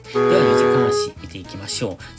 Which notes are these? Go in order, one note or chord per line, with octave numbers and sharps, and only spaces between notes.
B2 G#4